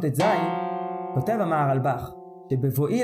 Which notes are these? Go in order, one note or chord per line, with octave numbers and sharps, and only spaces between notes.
F3 F#3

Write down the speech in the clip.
ט"ז, כותב המהרלבך, שבבואי